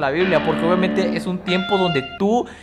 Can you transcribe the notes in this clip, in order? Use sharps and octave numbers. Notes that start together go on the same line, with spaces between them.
D2
F5